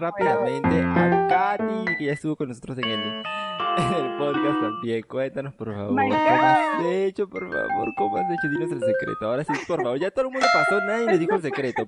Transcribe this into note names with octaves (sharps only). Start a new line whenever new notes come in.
A#4
F2
F3
G4
F#5
A3
B6
A3 C#5 F#7
D#5 A5
G#3 F4 G4 A4 D6
D#4 F#4 B4
D#4
C7
G6
G5
E7
G5
G5
G6
F4
C5
G6
D#6
E5 F5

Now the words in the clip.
rápidamente a Katy, que ya estuvo con nosotros en el, en el podcast también. Cuéntanos, por favor, cómo has hecho, por favor, cómo has hecho. Dinos el secreto. Ahora sí, por favor. Ya todo el mundo pasó, nadie nos dijo el secreto.